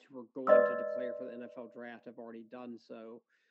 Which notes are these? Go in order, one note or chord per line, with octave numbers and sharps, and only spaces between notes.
B4 D5 D#5 C6 E6